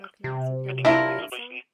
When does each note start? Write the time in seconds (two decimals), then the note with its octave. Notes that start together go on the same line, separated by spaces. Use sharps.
0.24 C3
0.85 D4 E4 F4 A#4